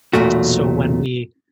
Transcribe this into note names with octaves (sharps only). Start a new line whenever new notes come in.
B1 E2 A#2 A3 F#4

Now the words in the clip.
So when we